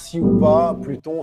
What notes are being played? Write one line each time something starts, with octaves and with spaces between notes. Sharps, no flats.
B1 A2 G3 B3